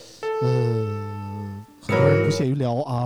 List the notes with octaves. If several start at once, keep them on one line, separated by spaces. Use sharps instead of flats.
A4
G#2 E3 F#3 A#4 C#7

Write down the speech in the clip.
呃，很多人不屑于聊啊。